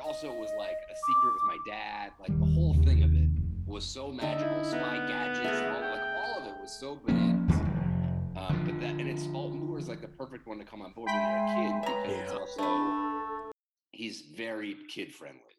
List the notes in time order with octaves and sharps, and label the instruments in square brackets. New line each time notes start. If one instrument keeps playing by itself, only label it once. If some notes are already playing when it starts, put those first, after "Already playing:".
[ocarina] D#5
D6
[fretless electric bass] D#1 D#3 G3
D#1 D#2 C3
F1
[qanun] D3 D#4 E5
[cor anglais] E4
[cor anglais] B3 [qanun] A#4
[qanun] A3 G#4 A#4
[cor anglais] G5
[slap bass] F3 A#3 C#4
E2 D#3 E3 G#3
F1
D3 F3
[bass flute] G#3 [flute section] E5 G#5 C6 [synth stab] G5 B5 B6
[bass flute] B4 [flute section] C#5 [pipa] E5 A#5
[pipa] A3 B4 [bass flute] D4 [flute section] A4